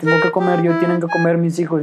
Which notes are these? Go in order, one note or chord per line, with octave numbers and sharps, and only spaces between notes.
A#4
G4
E4
G#5